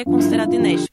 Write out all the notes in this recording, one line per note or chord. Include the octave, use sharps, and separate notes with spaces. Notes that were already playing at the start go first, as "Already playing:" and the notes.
G2 F3 F4
E4
E4
F4
D3 F3 G4